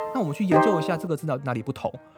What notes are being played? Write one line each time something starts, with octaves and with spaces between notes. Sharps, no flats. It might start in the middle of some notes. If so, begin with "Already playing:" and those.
Already playing: A4 D#5 A5 C6
D#4 G4 C5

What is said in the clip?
那我们去研究一下这个字哪哪里不同。